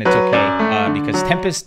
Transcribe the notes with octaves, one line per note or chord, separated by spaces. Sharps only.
F#3 B4
F#2 D5
A3
D3
F#3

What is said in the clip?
It's okay uh, because Tempest